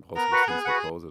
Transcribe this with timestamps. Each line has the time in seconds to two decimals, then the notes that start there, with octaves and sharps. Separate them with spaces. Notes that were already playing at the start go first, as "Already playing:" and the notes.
0.15 B3 A#4
0.32 F#4 B4 F#5
0.48 B3 G#4
0.65 F#4 B4 F#5